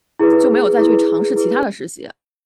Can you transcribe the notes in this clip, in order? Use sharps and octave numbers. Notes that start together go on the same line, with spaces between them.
E4 G#4 B4
E4 G#4 B4
E4 G#4 B4